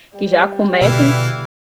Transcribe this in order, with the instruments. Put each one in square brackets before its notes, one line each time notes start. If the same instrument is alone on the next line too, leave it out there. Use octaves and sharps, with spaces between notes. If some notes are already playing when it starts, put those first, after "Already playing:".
[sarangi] G3
[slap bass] B2 D3 [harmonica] E3 E4 F5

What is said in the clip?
que já acometem